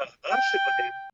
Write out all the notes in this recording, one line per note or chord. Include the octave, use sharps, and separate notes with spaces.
G5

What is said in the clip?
הרע שבהם,